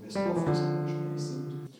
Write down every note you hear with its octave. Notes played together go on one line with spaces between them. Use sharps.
G3
F3
E3
D3 F3